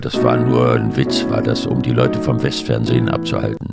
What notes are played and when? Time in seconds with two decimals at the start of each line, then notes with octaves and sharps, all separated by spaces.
0.13 B2 A3 D#4 F#4
1.05 B2 A3 C#4 E4
1.96 F#3 A3 D#4
2.86 A2 E3 B3 E4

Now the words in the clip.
das war nur ein Witz, war das, um die Leute vom Westfernsehen abzuhalten.